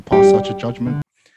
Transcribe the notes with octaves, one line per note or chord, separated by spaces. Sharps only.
G3 G4
D3